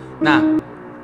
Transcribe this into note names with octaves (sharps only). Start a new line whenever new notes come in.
D#4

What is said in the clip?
那